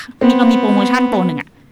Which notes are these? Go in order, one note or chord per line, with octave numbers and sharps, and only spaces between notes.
B3 C4